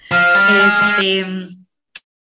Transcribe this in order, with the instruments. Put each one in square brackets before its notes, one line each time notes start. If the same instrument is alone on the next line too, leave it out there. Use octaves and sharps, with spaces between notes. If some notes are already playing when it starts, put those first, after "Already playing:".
[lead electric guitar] F3 [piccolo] F6
[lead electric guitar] G3
G#3
G#3